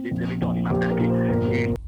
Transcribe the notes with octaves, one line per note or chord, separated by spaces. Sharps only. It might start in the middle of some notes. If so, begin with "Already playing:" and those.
Already playing: C4
A#1
A#1
A#1 G4
A#4
A#2
C5
G1 A#4
A#4